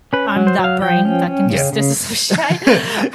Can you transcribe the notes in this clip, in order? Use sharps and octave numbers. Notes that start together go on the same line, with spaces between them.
C#4 B4
F#3
C5
F#3
F5
F3 G5
C#4
C#4
C#3
C#3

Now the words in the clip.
I'm that brain that can just Yeah. disassociate.